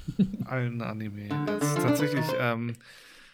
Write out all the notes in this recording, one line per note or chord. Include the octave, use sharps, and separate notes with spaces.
D3
G#3
D3
F3
D4
B4
D#3
C5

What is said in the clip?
alten Anime. Ist tatsächlich, ähm,